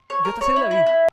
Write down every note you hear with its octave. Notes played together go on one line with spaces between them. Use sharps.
C#5
A#4
C#5
E4
E4
E4